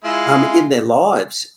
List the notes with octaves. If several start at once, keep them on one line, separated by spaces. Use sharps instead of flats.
G#3 E4 F4